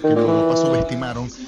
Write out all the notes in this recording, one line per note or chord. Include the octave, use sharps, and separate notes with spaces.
D#3
A#2
E3